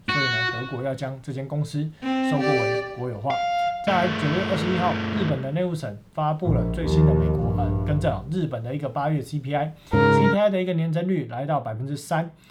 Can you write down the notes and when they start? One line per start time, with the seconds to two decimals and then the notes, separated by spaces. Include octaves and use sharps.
0.09 F#4
2.03 C4
2.40 G4 D5
3.31 F5
3.88 G2 A3
6.44 A#1
6.81 D#2 F3
7.40 A#1 G2
9.93 G#2 C#3 A#4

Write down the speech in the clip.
所以呢，德国要将这间公司收购为国有化。再来，九月二十一号，日本的内务省发布了最新的美国呃，更正日本的一个八月 CPI，CPI 的一个年增率来到百分之三。